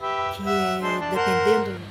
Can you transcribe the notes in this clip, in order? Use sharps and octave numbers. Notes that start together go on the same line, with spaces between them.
G4 B4 E5
E5 F#5
G#3 D4 C5
D4
A#4 C5 F#5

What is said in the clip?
que dependendo